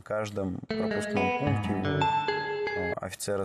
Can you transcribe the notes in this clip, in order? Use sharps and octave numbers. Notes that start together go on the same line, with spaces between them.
A3
G#3
B3
G#2
F#2
D3
A5
G#4
G#4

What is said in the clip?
каждом пропускном пункте у офицера